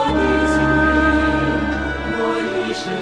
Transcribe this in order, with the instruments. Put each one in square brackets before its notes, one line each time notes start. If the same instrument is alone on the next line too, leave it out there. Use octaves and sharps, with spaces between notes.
[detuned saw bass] C#2 [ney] D#4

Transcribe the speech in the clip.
的心灵，我一生